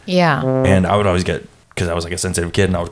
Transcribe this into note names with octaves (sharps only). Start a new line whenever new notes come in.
C3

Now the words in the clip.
Yeah. And I would always get because I was like a sensitive kid and I would